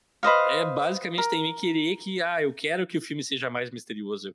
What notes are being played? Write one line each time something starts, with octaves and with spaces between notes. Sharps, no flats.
B4 C5 D#5 F5
A#4